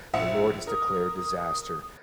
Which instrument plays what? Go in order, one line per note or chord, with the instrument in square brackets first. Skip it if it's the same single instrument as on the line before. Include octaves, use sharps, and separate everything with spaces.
[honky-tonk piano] A#1 E5 C#7
[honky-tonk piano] A#4 [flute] D#6